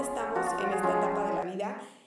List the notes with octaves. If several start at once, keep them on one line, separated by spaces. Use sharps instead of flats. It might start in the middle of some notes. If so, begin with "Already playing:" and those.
Already playing: F3 G#3 B3 C#4 F4
F3 B3 F4 F#4
F4
F#4
G#4
F3 G#3 C#4 F4